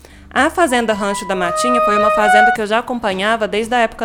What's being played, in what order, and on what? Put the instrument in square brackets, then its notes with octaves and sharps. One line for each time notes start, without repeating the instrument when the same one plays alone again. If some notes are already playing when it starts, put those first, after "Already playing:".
[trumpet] B5
D#5
F#5